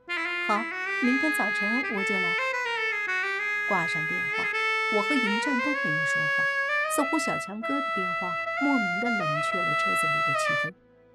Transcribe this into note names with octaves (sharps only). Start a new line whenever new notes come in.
F4
E4
F4
E4
F#4
G4
G#4
G4
G#4
A4
C5
B4
A#4
A4
G#4
F#4
G4
G#4
A4
G#4
A4
A4
A#4
B4
C5
C#5
D5
D#5
E5
E5
E5
F5
F5
D#5
E5
E5
D#5
D5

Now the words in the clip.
：“好，明天早晨我就来。”挂上电话，我和迎战都没有说话，似乎小强哥的电话莫名的冷却了车子里的气氛，